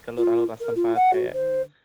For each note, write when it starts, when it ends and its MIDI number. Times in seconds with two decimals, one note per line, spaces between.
0.18 0.44 65
0.60 0.71 70
0.76 0.92 65
0.96 1.13 78
1.13 1.26 66
1.33 1.61 72